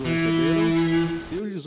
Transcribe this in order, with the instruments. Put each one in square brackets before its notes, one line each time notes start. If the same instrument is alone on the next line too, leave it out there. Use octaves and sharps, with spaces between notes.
[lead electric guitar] E3